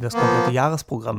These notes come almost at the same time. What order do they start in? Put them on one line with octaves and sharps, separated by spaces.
A#3 B3 F3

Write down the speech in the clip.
das komplette Jahresprogramm